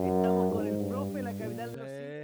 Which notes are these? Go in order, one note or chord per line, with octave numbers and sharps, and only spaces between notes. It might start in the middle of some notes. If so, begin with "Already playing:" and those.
Already playing: F#2
G#2
G2
G2
A#2